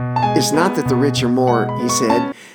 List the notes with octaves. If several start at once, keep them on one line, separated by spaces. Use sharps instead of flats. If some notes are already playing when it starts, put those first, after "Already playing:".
Already playing: B2
A5
G#3 G#5
B3
B2
B2
G#3 F#5
B5
B3
C#6
C#4 A5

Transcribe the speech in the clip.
It's not that the rich are more, he said,